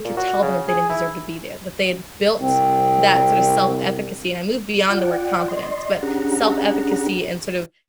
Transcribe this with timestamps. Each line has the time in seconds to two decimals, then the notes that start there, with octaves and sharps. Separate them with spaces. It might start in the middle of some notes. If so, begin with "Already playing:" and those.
0.04 A#2
0.17 F#4
0.42 C#3
0.68 G#4
0.90 E4
2.41 C2 C4
4.90 F4 D5 F#5 G5
5.48 D5 D#5 C6
6.03 C#4 D4 G4 G#4 F#5 A#5